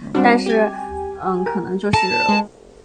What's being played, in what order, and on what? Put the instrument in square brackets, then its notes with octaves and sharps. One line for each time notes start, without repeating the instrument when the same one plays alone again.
[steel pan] G3 C4 F#4 [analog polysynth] D4
[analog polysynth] G4 G#5
[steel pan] A#4
[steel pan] A4 A#5 [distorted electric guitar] A5
[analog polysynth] G#3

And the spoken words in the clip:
但是嗯，可能就是